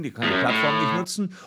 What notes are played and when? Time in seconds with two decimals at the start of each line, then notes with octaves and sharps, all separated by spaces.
0.23 E2
0.31 F#2
0.50 A2